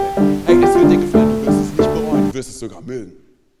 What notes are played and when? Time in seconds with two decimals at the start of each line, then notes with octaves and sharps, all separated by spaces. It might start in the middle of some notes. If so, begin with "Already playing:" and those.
Already playing: G4
0.17 D3 G3
0.48 E2 F4
0.62 G4
0.75 F4
0.82 D3 G3
1.14 D2 A3
1.47 D3 G3
1.79 D2 A3
2.12 D3 G3